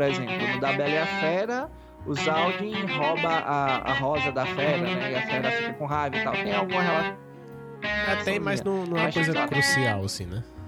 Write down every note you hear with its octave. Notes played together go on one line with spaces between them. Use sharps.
F#3
F#3
G#3
G3
G3
G3
F#3
G3
F#3
G3
C4
C#4
D4
C#4
D4
C#4
C4
F#3
G3
E3
F3
F#3
G#3
A3
A3
A#3
A3
G3
F#3
G3
G#3
A3
C#4
D4
C#4